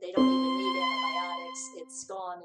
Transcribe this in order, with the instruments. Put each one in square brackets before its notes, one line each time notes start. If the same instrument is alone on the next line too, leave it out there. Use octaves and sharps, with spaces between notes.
[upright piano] C4 [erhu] C6